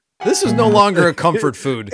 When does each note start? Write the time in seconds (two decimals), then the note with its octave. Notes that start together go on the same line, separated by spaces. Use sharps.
0.20 G4 F#5 G#5
0.45 A#2 A3 A#3 G#4
0.61 G#1 F#3 G#3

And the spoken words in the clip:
This is no longer a comfort food.